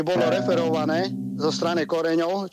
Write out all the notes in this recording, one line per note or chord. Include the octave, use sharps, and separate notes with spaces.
C2 B2